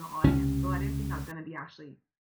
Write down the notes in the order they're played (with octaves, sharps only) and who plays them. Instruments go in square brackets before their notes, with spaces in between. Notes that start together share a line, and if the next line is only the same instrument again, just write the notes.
[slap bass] C#2 C3 C#4